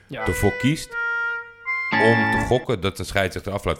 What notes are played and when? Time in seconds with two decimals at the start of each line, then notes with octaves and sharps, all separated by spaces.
0.19 B4
0.92 A#4
1.66 C6
1.93 A2 C#4 A5